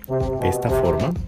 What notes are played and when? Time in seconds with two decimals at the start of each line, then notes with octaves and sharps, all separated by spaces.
0.09 C3
0.39 B2
0.69 C3